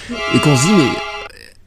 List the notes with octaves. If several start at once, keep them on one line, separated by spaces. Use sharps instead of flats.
G#4 E5 C6 D6 F6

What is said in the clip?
Et qu'on se dit, mais